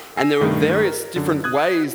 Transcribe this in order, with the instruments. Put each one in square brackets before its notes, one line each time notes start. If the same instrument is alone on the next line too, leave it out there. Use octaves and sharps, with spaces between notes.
[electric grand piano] G#5 E6 A#6 C7
G2 D#3 A3
A#4
F#2 D3
D#6 F#6 G#6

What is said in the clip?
and there were various different ways